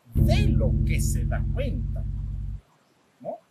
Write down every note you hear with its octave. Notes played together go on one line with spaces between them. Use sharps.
G1 C#2 A2